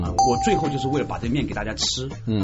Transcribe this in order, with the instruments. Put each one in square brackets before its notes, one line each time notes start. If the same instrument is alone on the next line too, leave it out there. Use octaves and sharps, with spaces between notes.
[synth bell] G5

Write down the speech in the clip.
啊，我最后就是为了把这面给大家吃，嗯。